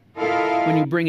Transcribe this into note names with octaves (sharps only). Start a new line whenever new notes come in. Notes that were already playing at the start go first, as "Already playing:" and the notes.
E4 F4 A4 A#4 D#5 F5